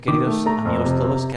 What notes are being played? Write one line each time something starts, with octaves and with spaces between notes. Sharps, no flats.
D#3 D6
A3
A3 A#5
F2
C3
C3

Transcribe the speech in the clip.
queridos amigos todos, qué